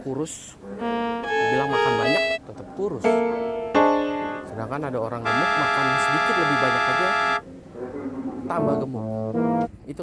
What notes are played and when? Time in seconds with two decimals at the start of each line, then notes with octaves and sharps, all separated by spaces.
0.80 A#3
1.25 A4 G#5
1.70 G#4 A#4
2.04 E5
3.04 A#3 A4 E5 C#7
3.75 D4 G#4 C5 D#5 A5 C#6
5.25 G#4 E5 F5 A5 D6
8.57 F#2 A#2 D3 A3
8.95 A2
9.32 G#2 E3 A#3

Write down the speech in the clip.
kurus dibilang makan banyak tetap kurus sedangkan ada orang gemuk makan sedikit lebih banyak aja tambah gemuk. Itu